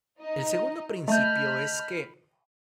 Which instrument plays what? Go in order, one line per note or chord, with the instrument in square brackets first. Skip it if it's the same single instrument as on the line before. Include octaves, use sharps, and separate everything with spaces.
[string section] D#4 D#5
[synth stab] A3 [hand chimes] D#5 A5 G6 [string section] B5 F6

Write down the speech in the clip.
El segundo principio es que